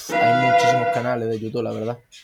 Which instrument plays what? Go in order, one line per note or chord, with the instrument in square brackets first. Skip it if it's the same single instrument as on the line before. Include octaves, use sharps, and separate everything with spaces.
[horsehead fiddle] B4 F5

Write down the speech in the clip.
hay muchísimos canales de YouTube, la verdad.